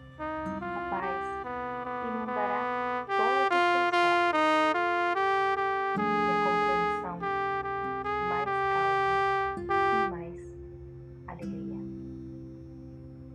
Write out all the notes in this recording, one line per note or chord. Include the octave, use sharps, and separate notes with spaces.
D#4
F4
G4
B3
B3
B3
G4
F4
F4
D#4
F4
G4
G4
G#4
G4
G4
G#4
G4
G4